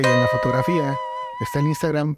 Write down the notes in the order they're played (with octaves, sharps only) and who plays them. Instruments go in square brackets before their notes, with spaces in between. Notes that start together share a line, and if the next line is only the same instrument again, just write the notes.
[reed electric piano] C5 [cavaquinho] D#5 [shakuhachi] B5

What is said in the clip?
y en la fotografía, está el Instagram,